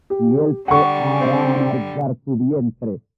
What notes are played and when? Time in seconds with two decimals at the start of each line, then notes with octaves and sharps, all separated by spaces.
0.10 G4
0.68 D3 G3 F#5 C#6
1.21 C4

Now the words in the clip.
y él te hará amargar tu vientre,